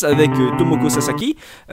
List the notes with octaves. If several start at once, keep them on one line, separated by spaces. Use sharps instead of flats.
C3
D3
C3
B2
D3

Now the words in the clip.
avec euh, Tomoko Sasaki,